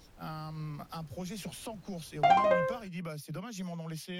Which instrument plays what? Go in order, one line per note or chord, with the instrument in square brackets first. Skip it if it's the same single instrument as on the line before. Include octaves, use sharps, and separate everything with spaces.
[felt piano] F5
G5
C6
D#5
C5